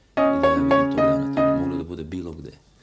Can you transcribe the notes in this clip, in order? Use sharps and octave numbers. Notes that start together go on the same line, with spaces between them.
C#4 D#5
C#5
C#3
C#5
C#3 D#5
C#3 D#5